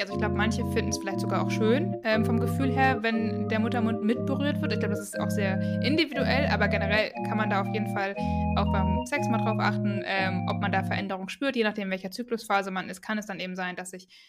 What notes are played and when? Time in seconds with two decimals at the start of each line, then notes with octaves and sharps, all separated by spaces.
0.11 F2 C#3 G3 A#3 F4
0.62 E4
1.11 A#2 G3 A#3
2.12 G2 E3 A#3 G4
2.62 G#4
3.12 G#2 G3 A#3 G#4
3.63 G4
4.14 G#2 F3 G#3
4.63 A#4
5.14 G#2 F3 G#3 C5
6.14 F2 E3 G3 A#3 E5
6.65 E5
7.14 A#2 G3 A#3 G#5
7.65 G5
8.16 E2 E3 G#3 G#5
8.66 A#5
9.16 A#2 G#3 G#5
10.16 G#2 F3 A#3 G5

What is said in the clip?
Also ich glaube, manche finden es vielleicht sogar auch schön ähm, vom Gefühl her, wenn der Muttermund mitberührt wird. Ich glaube, das ist auch sehr individuell, aber generell kann man da auf jeden Fall auch beim Sex mal drauf achten, ähm, ob man da Veränderungen spürt. Je nachdem, welcher Zyklusphase man ist, kann es dann eben sein, dass sich